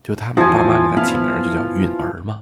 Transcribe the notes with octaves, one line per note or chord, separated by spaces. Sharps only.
E2 F3 E4 F#4 G#5
B3 E4 F5